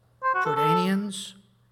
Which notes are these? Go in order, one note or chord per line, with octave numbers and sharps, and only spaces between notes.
C5
F#4
A4
A4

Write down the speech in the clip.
Jordanians,